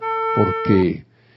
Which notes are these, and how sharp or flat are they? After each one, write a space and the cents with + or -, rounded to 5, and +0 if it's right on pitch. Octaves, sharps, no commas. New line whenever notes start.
A4 +30